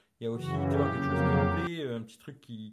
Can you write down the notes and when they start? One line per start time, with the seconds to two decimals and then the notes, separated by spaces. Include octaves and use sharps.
0.33 F#2 C#3 E3 F#4
0.64 G4
0.94 F2 C#3 F#3 A#3